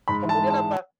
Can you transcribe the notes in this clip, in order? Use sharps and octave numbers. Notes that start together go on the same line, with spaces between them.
G#2 B5
E3 A5
G#3
A5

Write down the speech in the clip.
kemudian apa